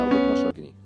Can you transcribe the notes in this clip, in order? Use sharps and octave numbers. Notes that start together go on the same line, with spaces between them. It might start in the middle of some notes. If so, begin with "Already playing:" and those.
Already playing: B3
C#4